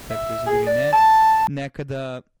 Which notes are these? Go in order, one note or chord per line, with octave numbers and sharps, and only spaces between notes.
E5
G#4
D5
A5